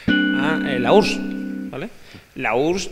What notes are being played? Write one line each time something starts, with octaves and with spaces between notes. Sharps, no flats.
G3 A#3 C4 D4 F#6 F#7